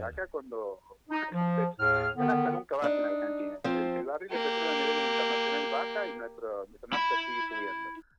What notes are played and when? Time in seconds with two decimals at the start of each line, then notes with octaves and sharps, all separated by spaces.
1.09 D#4
1.33 F3
1.79 D#2 A2 G#4 F6
2.15 D3 D#3 B3
2.82 D4 D#4
3.64 F3 C4
4.32 A#3 G4
6.93 E4 B5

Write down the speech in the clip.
Acá cuando la nafta nunca baja en Argentina. El, barril de petróleo a nivel internacional baja y nuestro, nuestra nafta sigue subiendo.